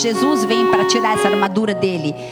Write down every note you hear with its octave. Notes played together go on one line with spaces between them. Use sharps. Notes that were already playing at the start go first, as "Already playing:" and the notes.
F#4
F#4
G#4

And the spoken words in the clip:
Jesus vem para tirar essa armadura dele.